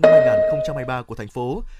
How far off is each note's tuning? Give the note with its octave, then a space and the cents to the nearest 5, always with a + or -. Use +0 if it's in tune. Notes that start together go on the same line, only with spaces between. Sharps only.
D#5 +15